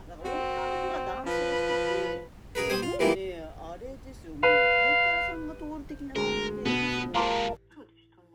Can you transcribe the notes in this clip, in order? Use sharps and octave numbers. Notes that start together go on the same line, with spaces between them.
C4 F#4
F3 B4
F#2 G#4 A#4 B4
G3 C5 G#5 D#6
F4
A#2 E3 G3 G#3 A#3 E4
B4 F5
D2 G#3 A#4
B2 B3
G#3 A#3 F4 G4 A#4 A5